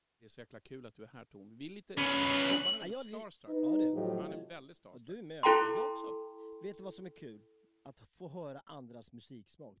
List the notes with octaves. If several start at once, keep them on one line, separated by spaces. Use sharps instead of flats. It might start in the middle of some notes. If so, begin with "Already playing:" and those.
C#4 B4
F#7
D#4 B4
A2 F3 F#3 F4 G4 D#5
E4 A4 G5 A#5 C6